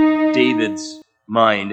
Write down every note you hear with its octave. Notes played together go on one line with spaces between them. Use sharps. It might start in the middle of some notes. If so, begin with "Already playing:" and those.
Already playing: D#4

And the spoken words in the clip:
David's mind.